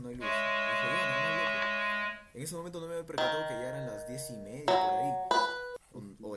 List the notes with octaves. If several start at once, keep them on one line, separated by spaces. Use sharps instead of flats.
G#3 C#5 E5
D#3
F#3
B4